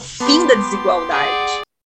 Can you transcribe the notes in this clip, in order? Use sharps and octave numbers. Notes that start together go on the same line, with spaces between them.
B3 G4 A5 B5 C6 D6
G#4 D5 F#5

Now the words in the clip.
fim da desigualdade.